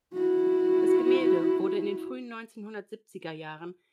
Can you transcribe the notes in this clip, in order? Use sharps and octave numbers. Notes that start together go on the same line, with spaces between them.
E4 F#4